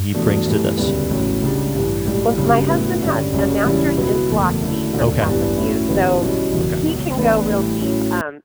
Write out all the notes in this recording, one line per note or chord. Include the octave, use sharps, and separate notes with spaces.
E2 B2 A3 D4
G2 E3 A3
E1 D2 C#3 G3 B3
A1 A2 F#3 C#4
C#2 C#3 G3 D4
A1 G2 E3
B1 A2 G3
F#1 F#2 C#3 G3 D4
A2 F#3 B3 E4
G2 D3 G3 C#4
F#1 F#2 C#3 G3 C#4
E2 C#3 G3 C#4 E4
C#2 B2 F#3 B3 E4
F#1 E2 B2 A3
F#2 D3 A3 E4
E1 D2 D3
A1 G2 E3 B3 D4
A2 F#3 C#4 E4
G1 F#2 E3 G3 B3
B1 B2 G3 C#4 E4
F#1 E2 B2
C#2 B2 F#3
A1 A2 E3 B3 D4
A2 E3 G3
A2 F#3 C#4 E4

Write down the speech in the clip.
he brings to this? Well, my husband has a master's in philosophy from Okay. Catholic U, so Okay. he can go real deep. Um,